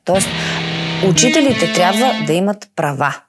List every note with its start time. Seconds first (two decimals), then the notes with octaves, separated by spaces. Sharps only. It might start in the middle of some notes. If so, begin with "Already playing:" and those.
0.15 E3 A#3
1.16 D#4
1.50 A3